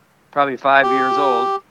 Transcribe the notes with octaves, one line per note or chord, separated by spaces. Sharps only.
G4